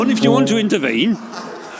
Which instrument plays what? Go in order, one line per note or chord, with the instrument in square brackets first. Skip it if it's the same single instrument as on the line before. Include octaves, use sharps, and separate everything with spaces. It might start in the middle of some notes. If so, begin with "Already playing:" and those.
Already playing: [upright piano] A3 C#4
[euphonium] C#3